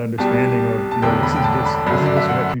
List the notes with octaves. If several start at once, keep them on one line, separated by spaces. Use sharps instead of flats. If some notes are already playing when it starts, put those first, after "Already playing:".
C2 B2 G3 A5
A5
E1 E2 D3 A3 G5
B5
G5
A5
B5
G1 F#2 D3 F#3 A3 B5
D5
E5
F#5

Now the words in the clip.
understanding of, you know, this is just this is just what you